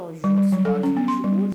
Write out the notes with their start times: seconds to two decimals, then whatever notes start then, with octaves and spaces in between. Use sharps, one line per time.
0.24 G3
0.37 G3
0.52 F#3
0.65 A4
0.83 C#4
0.97 B3
1.08 C6
1.24 G3